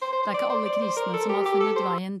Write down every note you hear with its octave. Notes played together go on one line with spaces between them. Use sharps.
C5
C5
C5
D5
C5
D5
C5
A#4
A4
G4
G4
A4
C5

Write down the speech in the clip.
Det er ikke alle krisene som har funnet veien